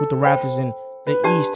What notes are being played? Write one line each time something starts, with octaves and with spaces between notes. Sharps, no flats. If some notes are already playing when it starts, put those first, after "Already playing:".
Already playing: A4
C5 G5 B5
B4
D4 G4 D5 A5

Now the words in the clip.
with the Raptors, and the East